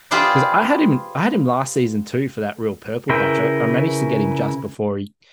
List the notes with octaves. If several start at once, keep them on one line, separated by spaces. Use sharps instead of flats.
F4 G4 G#4 B4 C5 D5
C#3 E4 A#4 B4 G5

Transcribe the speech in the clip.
because I had him, I had him last season too for that real purple patch. I, I managed to get him just before he